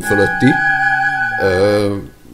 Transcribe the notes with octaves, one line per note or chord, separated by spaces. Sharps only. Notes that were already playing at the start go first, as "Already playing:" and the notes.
G5 G#5 F#6 G#6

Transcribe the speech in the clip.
fölötti ö,